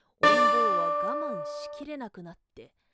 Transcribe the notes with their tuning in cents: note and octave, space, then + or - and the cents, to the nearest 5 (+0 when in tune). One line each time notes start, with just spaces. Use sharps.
D4 +35 D5 +0